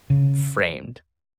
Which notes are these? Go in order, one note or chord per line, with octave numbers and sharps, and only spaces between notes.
C#3